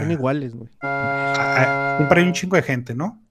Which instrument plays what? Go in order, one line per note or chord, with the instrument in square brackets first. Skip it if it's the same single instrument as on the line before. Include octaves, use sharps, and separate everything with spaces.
[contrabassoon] C#3 [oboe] F5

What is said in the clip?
Son iguales, güey. siempre hay un chingo de gente, ¿no?